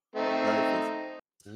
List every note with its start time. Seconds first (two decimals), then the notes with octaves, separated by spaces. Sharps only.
0.15 A3 C4 D#4